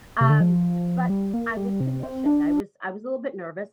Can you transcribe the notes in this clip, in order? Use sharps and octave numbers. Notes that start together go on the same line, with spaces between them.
C3
D3
F3
G3
A#3
G3
C3
C4
D4